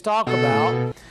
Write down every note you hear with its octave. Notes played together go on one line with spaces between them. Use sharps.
B2 A4
A2
A#2
B2